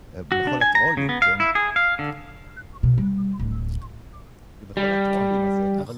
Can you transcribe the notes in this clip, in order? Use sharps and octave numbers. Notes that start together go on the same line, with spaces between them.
F#4
D4
G#5
A#5
C#3
B3
F5
E4
G#4
F5
D3
B2
G3
D1
G3